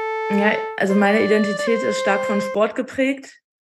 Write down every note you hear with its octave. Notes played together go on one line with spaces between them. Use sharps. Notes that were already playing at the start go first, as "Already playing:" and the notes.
Already playing: A4
C5
D5
D5
C5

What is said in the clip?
Ja, also meine Identität ist stark von Sport geprägt